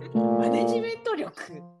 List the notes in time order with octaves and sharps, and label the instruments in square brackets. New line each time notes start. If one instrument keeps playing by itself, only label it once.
[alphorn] A#2 [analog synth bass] A3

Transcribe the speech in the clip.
マネジメント力